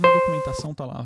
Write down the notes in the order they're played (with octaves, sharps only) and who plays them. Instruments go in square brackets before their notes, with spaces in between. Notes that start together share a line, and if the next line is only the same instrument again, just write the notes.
[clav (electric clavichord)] C5